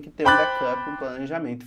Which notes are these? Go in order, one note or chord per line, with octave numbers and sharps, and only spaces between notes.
C5 G5 B5 D6 F#6 A6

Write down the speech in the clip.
que ter um backup, um planejamento